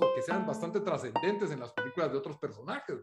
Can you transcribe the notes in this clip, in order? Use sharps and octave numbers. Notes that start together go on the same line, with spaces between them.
C5
A3
A#5
B4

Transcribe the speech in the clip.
o que sean bastante trascendentes en las películas de otros personajes,